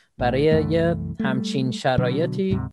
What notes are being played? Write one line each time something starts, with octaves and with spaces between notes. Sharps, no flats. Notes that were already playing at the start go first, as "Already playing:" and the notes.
A1 A2
C2 F#2 E3 A3
G3 A3
B2 D3 F#3
D2 G#2 C3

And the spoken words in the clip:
برای یه همچین شرایطی